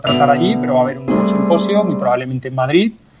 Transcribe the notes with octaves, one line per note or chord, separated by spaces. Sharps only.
B2 D3 B3 E5 F7
G3 A3 C4 G#4